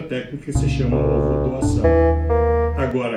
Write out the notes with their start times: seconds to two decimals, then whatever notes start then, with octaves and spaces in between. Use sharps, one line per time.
0.55 C2 A#2 C#3
0.92 D2
1.62 E1 A2 D4
1.84 D#2 E3
2.30 A#3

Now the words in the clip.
técnica que se chama ovodoação. Agora,